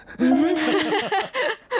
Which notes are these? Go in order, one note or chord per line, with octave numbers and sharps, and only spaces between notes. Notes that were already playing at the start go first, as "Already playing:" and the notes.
E4
F5
D#4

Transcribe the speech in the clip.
嗯